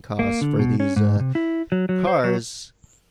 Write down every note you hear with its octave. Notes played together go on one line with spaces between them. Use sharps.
A#3
D3
B2
C#4
G#2
C3
E4
F#3
F#3
C5
F#3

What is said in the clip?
costs for these uh, cars.